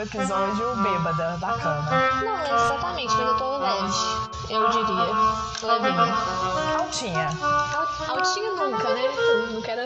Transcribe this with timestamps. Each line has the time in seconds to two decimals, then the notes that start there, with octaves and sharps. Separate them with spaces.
0.18 C4
0.32 G3
0.75 G3
1.48 A#3
1.62 D4
1.91 C4
2.50 A#3
3.07 A3
3.60 F#3
3.66 G3
3.80 F#3
3.95 A3
4.53 A3
4.62 A#3
4.72 A3
4.82 A3
4.97 A#3
5.10 A3
5.68 A#3
5.83 C4
5.98 A#3
6.12 A3
6.26 F#3
6.42 F#3
6.56 D#4
7.14 F#4
7.42 D4
8.00 D#4
8.15 F#4
8.59 G4
8.73 A4
8.88 C5
9.02 C5
9.17 A#4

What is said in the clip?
episódio bêbada, bacana. Não, exatamente, mas eu tô leve, eu diria. Levinha. Altinha. Altinha nunca, né? Eu não quero